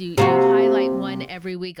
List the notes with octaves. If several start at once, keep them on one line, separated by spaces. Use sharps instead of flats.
C3 A#3 F#4